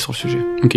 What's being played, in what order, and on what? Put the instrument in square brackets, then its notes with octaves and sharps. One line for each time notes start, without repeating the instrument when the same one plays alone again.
[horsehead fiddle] F4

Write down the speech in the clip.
sur le sujet. Ok.